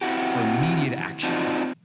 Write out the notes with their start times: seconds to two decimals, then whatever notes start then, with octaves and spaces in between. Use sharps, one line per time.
0.01 C4 E4 F#4 G4
1.23 C4 D4 D#4 F4 F#4